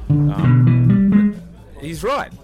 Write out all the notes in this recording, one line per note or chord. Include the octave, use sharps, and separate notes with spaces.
D3
D#3
B2 D3
E3
G3
G#3